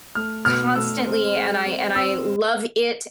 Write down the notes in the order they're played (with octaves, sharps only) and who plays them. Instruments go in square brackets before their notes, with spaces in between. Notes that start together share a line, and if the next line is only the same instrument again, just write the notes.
[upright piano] A3 [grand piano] F6
[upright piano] B2 [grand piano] F6
[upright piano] A3 [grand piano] E6
[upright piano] C4
G#3
C4
[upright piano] C4 [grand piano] E6